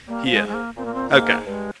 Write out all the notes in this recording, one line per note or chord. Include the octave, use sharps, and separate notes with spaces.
G3 A#3
F3
G#3
G#2
G#3
A#3
A#2 C4
A#3
C4
G#2 A#3
G2 G#3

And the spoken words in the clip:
here. Okay.